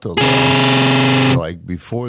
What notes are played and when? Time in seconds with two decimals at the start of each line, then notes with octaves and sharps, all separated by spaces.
0.18 C3 G#4